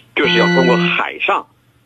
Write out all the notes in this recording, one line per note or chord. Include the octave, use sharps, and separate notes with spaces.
F3 F#6 B6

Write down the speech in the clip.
就是要通过海上，